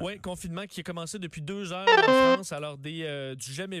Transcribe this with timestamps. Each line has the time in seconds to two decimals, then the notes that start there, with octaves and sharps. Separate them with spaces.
1.87 A#4
1.92 A4
1.97 G4
2.02 A4
2.08 C4